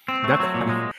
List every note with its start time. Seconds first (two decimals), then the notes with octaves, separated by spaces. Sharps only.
0.08 C4
0.24 A3
0.40 F#3
0.54 A#2
0.69 G#3